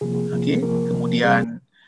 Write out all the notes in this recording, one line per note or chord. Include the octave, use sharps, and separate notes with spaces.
C3 F3 A#3 G#4
C3 F3 A#3
C3 F3 A#3 A#4
C3 F3 A#3
C3 G3 C4 G#4